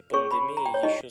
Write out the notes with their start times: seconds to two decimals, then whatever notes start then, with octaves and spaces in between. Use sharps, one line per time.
0.13 C#4 G#4 C#5 C#6
0.31 B5
0.57 A#5
0.66 G5
0.74 C#5
0.83 D#4 G4 D#5